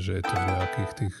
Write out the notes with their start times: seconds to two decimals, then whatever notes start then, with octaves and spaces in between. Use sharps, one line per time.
0.24 B3 E4 A4 G5
0.36 F#5
0.48 G5
0.60 B3 E4 A4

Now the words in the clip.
že je to v nejakých tých